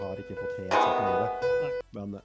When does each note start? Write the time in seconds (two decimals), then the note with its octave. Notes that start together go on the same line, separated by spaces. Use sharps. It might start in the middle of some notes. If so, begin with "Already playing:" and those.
Already playing: B4
0.37 B4
0.71 C3 D#3 G#3 B3
1.06 B4
1.42 B4